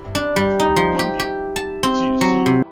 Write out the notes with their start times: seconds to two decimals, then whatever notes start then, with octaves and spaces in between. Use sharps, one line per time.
0.15 D4
0.36 G3
0.59 D#4
0.76 F3
0.99 G4
1.19 G4
1.56 A5
1.83 C4
2.21 F#3
2.46 C3